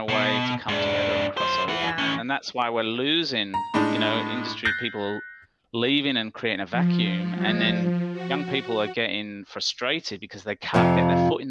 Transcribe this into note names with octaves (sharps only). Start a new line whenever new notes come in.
B2
G#2 D4
F#2 C5
E4 F#5
A2 C#4
A#5
A2 G#3 D4 D#4
F#6 G6 A6 A#6 C7
F3
F#4
F2 C3 F3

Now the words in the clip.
a way to come together and cross over. Yeah. And that's why we're losing, you know, industry people leaving and creating a vacuum. Mm. And then mm. young people are getting frustrated because they can't get their foot in